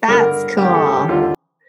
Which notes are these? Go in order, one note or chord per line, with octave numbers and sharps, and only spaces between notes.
G2 D3 A#4
G2 D3 G4
A4
G4
D#2 D3 F4